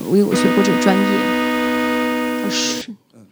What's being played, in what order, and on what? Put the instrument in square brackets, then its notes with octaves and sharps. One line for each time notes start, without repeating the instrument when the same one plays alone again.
[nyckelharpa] B3 D#4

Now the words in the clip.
因为我学过这个专业，叫数